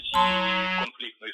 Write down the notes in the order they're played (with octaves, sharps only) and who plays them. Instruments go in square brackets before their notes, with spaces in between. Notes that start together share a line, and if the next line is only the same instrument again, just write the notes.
[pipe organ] F#3 [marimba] A5 C6